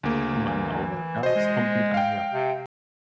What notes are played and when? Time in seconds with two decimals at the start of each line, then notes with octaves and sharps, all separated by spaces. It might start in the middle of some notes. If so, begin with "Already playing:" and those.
0.03 D2 C#3 A#3
0.40 E3
1.23 B2 C5 D#5
1.35 G#3
1.94 F5 G5
2.33 C3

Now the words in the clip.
in meinen Augen. Ja, ja es kommt mit einher.